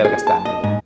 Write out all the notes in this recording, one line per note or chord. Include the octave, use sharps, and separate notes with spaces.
G#4
A5
D#5
G#2